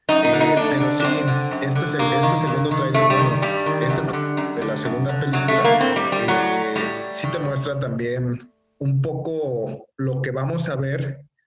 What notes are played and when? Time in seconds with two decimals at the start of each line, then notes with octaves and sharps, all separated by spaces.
0.09 F#2 D#4
0.24 D#4
0.33 D3
0.40 D#4
0.56 F#2 D4
0.80 D3
1.00 D4
1.04 F#2 C4
1.28 D3
1.51 F#2
1.75 D3
1.99 G2 A#3
2.23 D#3
2.47 G2
2.71 D#3
2.94 G2 A3
3.10 G3
3.19 D#3
3.42 G2 G3
3.66 D#3
3.90 F#2
4.13 D3
4.37 F#2
4.61 D3
4.85 F#2
5.09 D3
5.33 F#2 F#3
5.48 A3
5.57 D3
5.64 A#3
5.80 A2 C4
5.96 G3
6.12 G3
6.28 A2 F#3
6.76 A2 G3
7.24 A2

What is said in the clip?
Eh, sí. Pero sí, este, este segundo tráiler, bueno, este de la segunda película, eh, sí te muestra también un poco lo que vamos a ver,